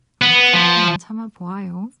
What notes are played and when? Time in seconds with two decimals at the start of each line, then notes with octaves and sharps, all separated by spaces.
0.22 B3
0.53 F3